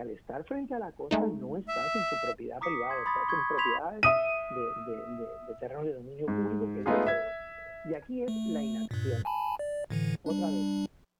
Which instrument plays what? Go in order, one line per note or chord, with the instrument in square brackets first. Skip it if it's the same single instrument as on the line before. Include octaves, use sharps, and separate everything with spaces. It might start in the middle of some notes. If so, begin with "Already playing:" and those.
[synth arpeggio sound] G#3 A3 D#4
[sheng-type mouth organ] E5
[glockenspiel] A#5 D6 D#6 B6 C#7
C6 G#6
B5 C6 D#6 A6
C#6 G#6
B5 C6 G#6 B6 F7
[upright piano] E5 D#6 D#7
G#2
G#3 A3 B3 D#4 F4 G#4
E5 G#6
[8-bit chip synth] A3
G2 A#2
G#5 A5 B5
D5
A2 D3 E3
G3 D4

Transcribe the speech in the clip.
al estar frente a la costa no estás en tu propiedad privada, estás en propiedades de, de, de, terreno de dominio público que es de todos. Y aquí es la inacción. Otra vez,